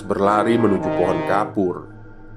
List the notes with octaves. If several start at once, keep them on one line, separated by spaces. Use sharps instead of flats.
D#3 G#3 C#4 E4
C3 D#3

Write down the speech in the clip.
berlari menuju pohon kapur